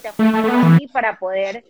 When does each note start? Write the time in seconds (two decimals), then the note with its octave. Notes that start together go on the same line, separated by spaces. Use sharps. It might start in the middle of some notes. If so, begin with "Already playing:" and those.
0.19 A3
0.33 A3
0.44 A3
0.48 B3
0.63 E3